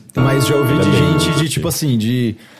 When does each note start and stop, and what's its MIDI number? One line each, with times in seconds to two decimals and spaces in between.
0.17 1.42 50
0.17 1.42 63
0.17 1.42 64
0.17 1.42 69
0.17 1.42 85
0.17 1.42 89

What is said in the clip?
Tá. mas já ouvi Ainda de né, gente de porque- tipo assim, de